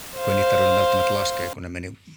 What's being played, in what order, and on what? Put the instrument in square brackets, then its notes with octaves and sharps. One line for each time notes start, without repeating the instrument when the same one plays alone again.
[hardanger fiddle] C5 F5